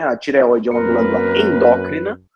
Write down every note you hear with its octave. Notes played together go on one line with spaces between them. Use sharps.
F#2 A#3 C4 A#4 B4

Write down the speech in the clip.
A tireoide é uma glândula endócrina,